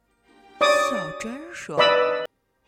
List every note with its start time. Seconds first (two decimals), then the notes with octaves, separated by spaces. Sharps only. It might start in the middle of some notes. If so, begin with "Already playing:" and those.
0.61 C#5 D5 D6 D#6
1.78 B4 D5 D#5 B5 D6 E6